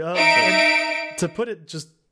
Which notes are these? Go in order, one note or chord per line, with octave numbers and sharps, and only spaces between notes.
D#4 E5 D7